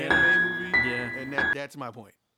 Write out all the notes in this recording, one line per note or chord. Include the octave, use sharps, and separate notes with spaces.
G#6
B6
G#6